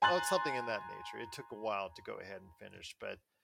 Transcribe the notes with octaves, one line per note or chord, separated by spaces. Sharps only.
G#5 A#5 C6 F#6 A6 F#7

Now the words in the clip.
Oh, it's something in that nature. It took a while to go ahead and finish, but